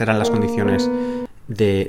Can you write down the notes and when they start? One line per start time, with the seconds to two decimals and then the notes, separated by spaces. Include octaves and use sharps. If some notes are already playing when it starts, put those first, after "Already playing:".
0.22 A#3
0.65 B3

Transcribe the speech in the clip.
eran las condiciones de,